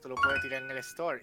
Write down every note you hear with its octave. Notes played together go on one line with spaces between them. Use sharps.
C#6
F6
F#6
D#7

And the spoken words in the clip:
tú lo puedes tirar en el store,